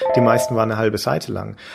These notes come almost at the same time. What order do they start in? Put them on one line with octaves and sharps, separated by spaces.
C5 A5 E5 D#5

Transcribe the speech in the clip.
Die meisten waren eine halbe Seite lang.